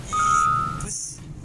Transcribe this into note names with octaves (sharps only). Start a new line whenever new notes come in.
D#6
F6
E6